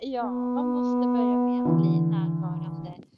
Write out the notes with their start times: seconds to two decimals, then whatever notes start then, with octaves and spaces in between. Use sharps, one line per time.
0.23 B3
1.65 D3 E3